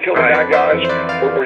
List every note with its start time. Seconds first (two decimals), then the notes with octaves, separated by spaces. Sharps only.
0.16 F2 E3 A4 C5
0.34 B4 D5
0.52 C5 E5
0.72 F2 E3
0.84 C5
0.89 B4 D5
1.09 D5 F5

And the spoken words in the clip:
kill right. the bad guys or, or